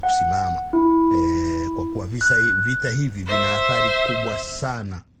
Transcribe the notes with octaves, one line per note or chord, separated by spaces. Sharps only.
F#5
E4
F#6
C5 E5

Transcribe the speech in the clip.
kusimama. E, kwa kuwa visa, vita hivi vina athari kubwa sana